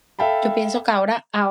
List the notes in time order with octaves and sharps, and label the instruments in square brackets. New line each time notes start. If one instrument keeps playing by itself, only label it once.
[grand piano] A4 E5 F5 G5 A5 B5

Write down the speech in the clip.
Yo pienso que ahora